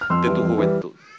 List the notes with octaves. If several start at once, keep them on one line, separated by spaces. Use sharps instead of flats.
F6
F2 C6 E6
E3 G3
F2
E3 G3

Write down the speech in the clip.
de tu juventud.